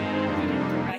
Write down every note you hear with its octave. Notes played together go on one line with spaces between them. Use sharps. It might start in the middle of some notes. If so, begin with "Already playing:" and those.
Already playing: G2 D#3 G#3 C4 D#4 C5
F2 C3 G3 A#3 D4
D#4